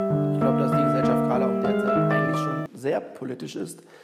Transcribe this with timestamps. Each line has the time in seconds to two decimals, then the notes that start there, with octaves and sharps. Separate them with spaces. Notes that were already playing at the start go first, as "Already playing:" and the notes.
Already playing: G3 E5
0.10 D3
0.41 A#3 E5
0.72 D3 E5
1.03 A#3
1.33 G3
1.64 G#3 F5
1.87 E5
1.95 D#3
2.10 D5
2.26 D#3
2.33 D5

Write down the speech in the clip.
Ich glaube, dass die Gesellschaft gerade auch derzeit eigentlich schon sehr politisch ist,